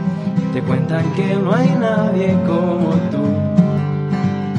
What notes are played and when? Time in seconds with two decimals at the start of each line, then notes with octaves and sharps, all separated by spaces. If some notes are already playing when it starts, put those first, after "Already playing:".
0.04 F#3
0.16 G#3
0.34 E3
0.52 D#3
0.71 D#3
0.90 C#3
1.15 D#3
1.39 E3
1.64 F#3
3.12 G#3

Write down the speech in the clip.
te cuentan que no hay nadie como tú.